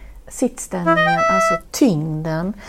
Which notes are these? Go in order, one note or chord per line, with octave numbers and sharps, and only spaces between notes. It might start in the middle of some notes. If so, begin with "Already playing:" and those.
E4
D#5
G5
E5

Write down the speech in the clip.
sittställningen, alltså tyngden.